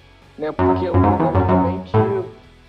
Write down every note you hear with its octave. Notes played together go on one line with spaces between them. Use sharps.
F#2
F#2
G#2
E2
F#2
F#2
A2